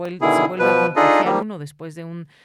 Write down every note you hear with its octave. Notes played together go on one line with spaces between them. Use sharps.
B2 D3 D#3 E4 G#4
B2 F3 B4
D4 D#4 F4 G#4 A4 D#5
D#3 F3 G3 A#3 G4